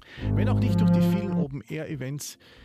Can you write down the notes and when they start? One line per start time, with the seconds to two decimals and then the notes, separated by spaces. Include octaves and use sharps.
0.20 G#1
0.65 F3